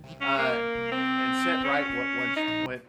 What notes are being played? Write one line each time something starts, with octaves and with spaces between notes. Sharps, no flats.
C#4
A#3
C4
C#4
D#4